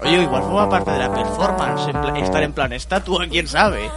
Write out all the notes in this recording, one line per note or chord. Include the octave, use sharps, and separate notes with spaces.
F#3 G4
G2
G2
G2
A3
F#3
D3
D3
F#2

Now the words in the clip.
Oye, igual forma parte de la performance, en estar en plan estatua, quién sabe.